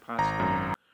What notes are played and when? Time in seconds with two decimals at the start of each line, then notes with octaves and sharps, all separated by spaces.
0.18 G#1 A#5
0.40 F#2